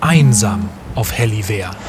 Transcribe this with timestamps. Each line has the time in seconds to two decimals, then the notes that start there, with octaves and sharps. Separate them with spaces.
0.04 D#3
0.09 F#3
0.15 E3
0.20 A#3
0.25 G#3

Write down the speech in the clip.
einsam auf Helliver,